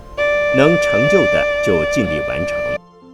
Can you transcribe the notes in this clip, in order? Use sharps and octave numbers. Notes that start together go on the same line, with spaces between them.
D5
D5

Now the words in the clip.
能成就的就尽力完成，